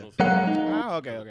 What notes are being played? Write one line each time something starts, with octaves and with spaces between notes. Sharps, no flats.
F#3 G#3 A#3 F#5
D#4